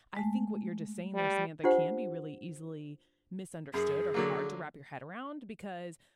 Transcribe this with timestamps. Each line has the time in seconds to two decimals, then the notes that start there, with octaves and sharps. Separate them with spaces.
0.17 G#3 A3
1.14 G3
1.64 D4 F4 G4 C5 F#5
3.74 F#2 G#4
4.14 D3 F#3 A#3